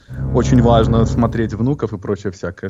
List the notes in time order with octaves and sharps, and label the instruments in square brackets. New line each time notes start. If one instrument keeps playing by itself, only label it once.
[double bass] F#1 C2